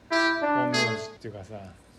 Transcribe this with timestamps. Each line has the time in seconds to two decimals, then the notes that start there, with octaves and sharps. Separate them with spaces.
0.11 E4 G4
0.42 D4
0.73 A3 G#4